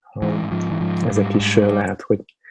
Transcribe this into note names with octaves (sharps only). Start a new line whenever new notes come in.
G#2 E3
G#2 F3
E3
G#2 F3
G#2 G3
G#2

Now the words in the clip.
Ezek is lehet, hogy